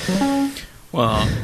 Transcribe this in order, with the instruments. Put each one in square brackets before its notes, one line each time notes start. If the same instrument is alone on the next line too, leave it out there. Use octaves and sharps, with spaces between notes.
[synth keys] F#3
G3
C#4